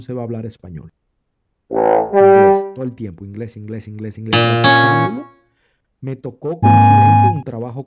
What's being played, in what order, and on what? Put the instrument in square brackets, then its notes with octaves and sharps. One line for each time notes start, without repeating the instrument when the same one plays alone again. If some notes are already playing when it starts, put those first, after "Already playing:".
[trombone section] A1
G3
[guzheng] A#2
C#4
[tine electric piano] G#2 A#3 C4 [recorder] G#5